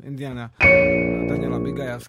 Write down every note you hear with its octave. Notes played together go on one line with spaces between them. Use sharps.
A#1 C#5 C#7 D#7